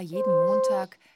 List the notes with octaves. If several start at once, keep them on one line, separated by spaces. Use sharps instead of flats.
C5